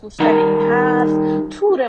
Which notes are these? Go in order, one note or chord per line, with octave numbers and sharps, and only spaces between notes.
D#3 G3 D#4 A#4 F#5 A#5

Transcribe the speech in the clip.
گفتن این حرف تور